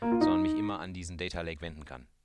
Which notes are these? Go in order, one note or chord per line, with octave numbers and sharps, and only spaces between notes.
A#3
F4
D#4